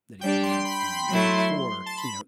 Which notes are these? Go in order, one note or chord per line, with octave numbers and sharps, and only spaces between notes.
G3 D4 G4 G5
C6
B5
C6
B5
F#3 A3 E4 C6
A5
B5